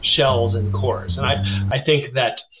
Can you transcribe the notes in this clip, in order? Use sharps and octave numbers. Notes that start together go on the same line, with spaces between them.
G2
F2
G2
G2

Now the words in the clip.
shells and cores, and I, I think that